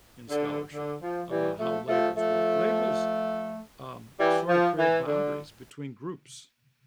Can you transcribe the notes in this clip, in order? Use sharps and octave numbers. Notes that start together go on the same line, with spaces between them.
D3
D3
F3
E3 G3
F3 A3
F3 A3
F3 A3
E3 G3
F3
E3
D3